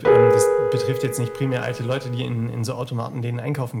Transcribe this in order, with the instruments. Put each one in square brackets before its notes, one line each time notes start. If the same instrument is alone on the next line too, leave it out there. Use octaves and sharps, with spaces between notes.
[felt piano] G#4 A#4 B4